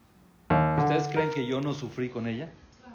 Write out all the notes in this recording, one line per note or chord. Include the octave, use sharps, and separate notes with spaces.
D#2
D3
A#4